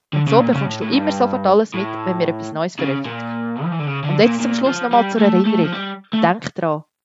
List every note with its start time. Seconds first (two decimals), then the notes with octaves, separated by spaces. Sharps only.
0.13 D3
0.27 C#3
0.40 A#2
0.53 C#3
0.66 A2
0.82 A2
0.93 G2
1.74 A2
2.79 C#3
3.06 A#2
3.64 F3
3.71 E3
3.79 D3
3.87 C#3
4.04 D3
4.22 A#2
4.40 A#2
4.66 F3
4.93 G3
5.19 A3
5.46 A3
5.64 F3
5.73 G3
6.13 A3